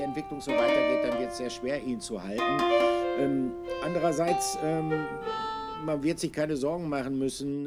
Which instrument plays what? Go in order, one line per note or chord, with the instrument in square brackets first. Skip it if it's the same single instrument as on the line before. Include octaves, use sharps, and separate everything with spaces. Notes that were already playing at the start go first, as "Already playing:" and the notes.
Already playing: [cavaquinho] G4
[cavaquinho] D#4 [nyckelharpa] D5
[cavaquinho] F4
D#4
F4
[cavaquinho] F4 [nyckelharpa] D#5
[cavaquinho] F4
[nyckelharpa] D5
[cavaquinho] F4
[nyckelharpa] C5
C5
[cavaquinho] G4
[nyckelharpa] A#4
A4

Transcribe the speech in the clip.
Entwicklung so weitergeht, dann wird es sehr schwer, ihn zu halten. Ähm, andererseits, ähm, man wird sich keine Sorgen machen müssen.